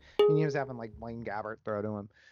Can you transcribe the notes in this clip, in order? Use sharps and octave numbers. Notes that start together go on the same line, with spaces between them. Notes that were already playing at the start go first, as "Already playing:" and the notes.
G#4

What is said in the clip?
I mean, he was having like Blaine Gabbert throw to him,